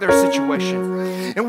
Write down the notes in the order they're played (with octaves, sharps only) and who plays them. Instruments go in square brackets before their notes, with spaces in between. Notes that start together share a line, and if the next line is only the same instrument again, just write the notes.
[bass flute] C#4 [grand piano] A#4 C#5
[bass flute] C#4
F#3